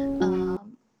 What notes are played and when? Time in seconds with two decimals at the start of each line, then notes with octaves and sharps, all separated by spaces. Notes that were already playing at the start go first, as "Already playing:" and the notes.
Already playing: C#4
0.20 F#3